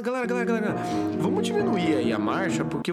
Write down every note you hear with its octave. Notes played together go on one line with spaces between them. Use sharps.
F#3
A#3
A#1
G#2
F#3
A#3
A#1
G#2
E3
B3
D#2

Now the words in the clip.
galera, galera, galera, vamos diminuir aí a marcha, porque